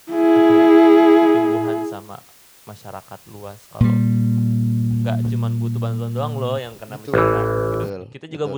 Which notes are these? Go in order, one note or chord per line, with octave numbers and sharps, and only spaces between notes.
E4 G#4
A#2 G3
A1 E3